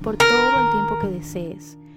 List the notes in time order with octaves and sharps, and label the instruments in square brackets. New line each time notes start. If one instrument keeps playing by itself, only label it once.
[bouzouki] A#4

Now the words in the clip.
por todo el tiempo que desees.